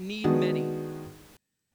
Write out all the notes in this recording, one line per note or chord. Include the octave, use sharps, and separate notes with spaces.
D#3 G#3 B3 D4 F#4 G#4